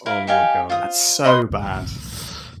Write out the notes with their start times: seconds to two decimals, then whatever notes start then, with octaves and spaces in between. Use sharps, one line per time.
0.06 E4 A#4 F5
0.27 D#4 G4 F5 G#5
0.69 F4 C5 D#6
1.24 D#5 B5 C6 D#6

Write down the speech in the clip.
Oh my god. That's so bad.